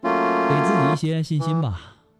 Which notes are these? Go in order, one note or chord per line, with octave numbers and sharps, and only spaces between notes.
F#3 A3 A#3 C#4 F4
E3